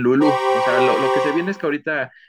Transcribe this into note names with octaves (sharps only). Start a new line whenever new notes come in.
G4 C5 G5 A#5 B5 C#6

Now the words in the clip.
Lulu. O sea, lo, que se viene es que ahorita